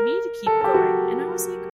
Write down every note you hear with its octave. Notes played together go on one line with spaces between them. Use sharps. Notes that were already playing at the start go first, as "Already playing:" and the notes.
Already playing: A#4
A4
A4
G4
F#4